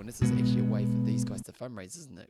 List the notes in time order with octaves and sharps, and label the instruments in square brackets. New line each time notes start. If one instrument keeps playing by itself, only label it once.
[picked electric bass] B2 G#3 B3